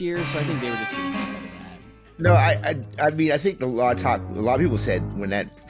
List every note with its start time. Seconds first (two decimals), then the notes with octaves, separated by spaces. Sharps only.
0.16 C#3 D5
0.49 C3
0.65 G4
0.93 C#4
1.14 G#3 C4
2.26 G#2
3.86 F#2
4.51 G#1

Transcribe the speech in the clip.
year. So I Hmm. think they were just getting out ahead of that. No, I, I, I mean, I think a lot of talk, a lot of people said when that